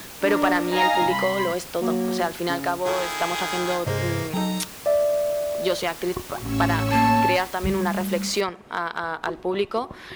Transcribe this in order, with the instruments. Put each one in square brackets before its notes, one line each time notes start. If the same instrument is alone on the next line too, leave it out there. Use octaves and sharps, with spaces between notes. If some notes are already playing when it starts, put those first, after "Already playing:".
[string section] D4 A#4
D#4 D#5 F5 G#5 A#5
C2 B5 C6
[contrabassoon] F#3 [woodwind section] A#3
[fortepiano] C#3
[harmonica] D#3 E4 G#4 [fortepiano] F4 A4
[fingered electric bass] G2 C3 [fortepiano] G#3 C5 D#5 [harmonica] A#3
[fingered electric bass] F#3 [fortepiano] D#4 A4 G5 [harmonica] A#5
[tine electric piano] D5 E5
[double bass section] A1 [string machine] C#4 C#6 E6
[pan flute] A#3 [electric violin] A5
[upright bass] G3 A3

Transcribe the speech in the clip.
pero para mí el público lo es todo. O sea, al fin y al cabo estamos haciendo, mmm, yo soy actriz para crear también una reflexión a, a, al público